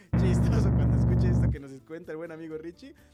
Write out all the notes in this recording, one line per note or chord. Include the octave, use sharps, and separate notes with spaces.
C#2 A#2 F3